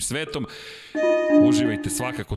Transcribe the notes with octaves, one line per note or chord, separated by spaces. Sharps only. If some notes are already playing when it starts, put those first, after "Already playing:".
A4
D#4 D#5
F4
D#4
D4
D#4
D#4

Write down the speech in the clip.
svetom, uživajte svakako,